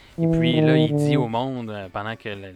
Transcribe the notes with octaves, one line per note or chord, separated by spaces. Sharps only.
E3
D#3
D3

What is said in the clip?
Et puis là, il dit au monde, euh, pendant que